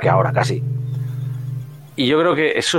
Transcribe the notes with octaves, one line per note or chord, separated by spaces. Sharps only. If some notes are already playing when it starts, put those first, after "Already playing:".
B2 D3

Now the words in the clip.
que ahora, casi. y yo creo que eso